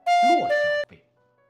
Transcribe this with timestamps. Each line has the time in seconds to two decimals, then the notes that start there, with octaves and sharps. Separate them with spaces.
0.07 F5
0.49 D5